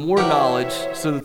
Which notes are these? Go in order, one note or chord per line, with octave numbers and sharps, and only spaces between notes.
E3 F#4 G4 A#4 C5 C#5 E5 F#5